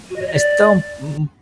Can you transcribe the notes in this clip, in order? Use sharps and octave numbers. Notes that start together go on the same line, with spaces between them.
F#4
D#5
C#5
D#5
D5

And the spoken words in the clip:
está un, un